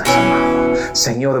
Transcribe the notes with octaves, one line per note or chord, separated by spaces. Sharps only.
B2 E3 C#4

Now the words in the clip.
has llamado. Señor,